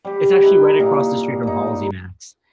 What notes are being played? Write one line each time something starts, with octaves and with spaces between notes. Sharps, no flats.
G3 G4
D#4 E4 B4 G5
A#2 D#4 F5
A#3 D#4
G3